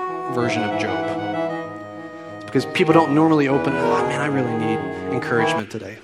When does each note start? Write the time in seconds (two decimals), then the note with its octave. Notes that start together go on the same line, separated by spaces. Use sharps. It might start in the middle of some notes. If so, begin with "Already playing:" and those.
Already playing: F#4
0.08 E3
0.24 E3
0.39 G#2 E5
0.55 G#2 F#5
0.71 E3 E5
0.86 E3 F#5
1.02 G#2 E5
1.17 G#2 F#5
1.33 E3 E5
1.49 E3 D#5
1.64 G#2
1.80 G#2
1.95 E3
2.11 E3
2.27 G#2
2.42 G#2
2.58 D#3
2.73 D#3
2.89 G#2 D#5
3.05 G#2
3.20 E3
3.35 E3
3.51 E2 B4
3.66 E2 B4
3.82 B2 A#4
3.91 F#4
3.98 B2 G#4
4.13 G#2
4.28 G#2
4.44 D#3
4.60 D#3
4.75 F#2
4.91 F#2
5.07 D#3
5.22 D#3
5.37 E3 E4